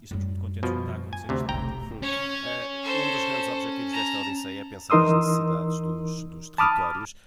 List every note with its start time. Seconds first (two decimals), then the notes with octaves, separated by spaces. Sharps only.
0.11 F#2 G3
0.63 B2 F3
1.13 G#5
1.29 D2 C3
1.49 F1 B1 G5 A#5
2.03 C#4 C#5
2.83 A4 C5
3.91 A5 A#5
4.90 E3 D#4 A#4 C6 D#6 E6
6.58 A5 B5 D6 D#6 F6